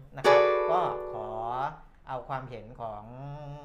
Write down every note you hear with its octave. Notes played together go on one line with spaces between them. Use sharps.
F#4 G#4 A4 B4 D5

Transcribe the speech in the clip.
นะครับ ก็ขอเอาความเห็นของ